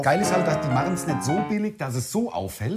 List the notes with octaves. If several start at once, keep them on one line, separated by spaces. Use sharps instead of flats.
F#5
D3 F3 G#3
E5
D#2 D#5
F5
C#3 F3
F#2 G5
F#5
D3